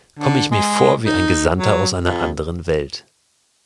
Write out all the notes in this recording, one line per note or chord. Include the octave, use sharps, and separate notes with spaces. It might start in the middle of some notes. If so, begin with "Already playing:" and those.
D3
G#3
D#4
F#3
F2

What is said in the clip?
komme ich mir vor wie ein Gesandter aus einer anderen Welt.